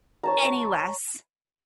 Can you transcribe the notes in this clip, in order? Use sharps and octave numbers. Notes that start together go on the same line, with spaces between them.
C#5 A5 A#5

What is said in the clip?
any less